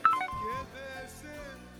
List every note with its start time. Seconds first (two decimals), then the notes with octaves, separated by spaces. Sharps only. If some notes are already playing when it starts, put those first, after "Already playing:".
0.05 E6
0.13 C6
0.21 F#5
0.28 C6